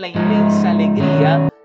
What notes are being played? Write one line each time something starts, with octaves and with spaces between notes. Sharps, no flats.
G#2 F3 G#3 D#4
D#3 F#3 C#4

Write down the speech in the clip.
la inmensa alegría